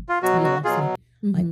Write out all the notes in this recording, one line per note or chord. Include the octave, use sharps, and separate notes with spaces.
F4
B2 F#3 F#4
F#4
B2 F#3 F4 G#4